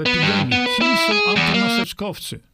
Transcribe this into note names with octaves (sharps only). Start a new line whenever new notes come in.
B3
G2
B3
B4
E4
G#4
E2
A#3